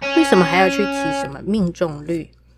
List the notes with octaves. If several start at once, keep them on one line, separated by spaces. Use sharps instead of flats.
C#4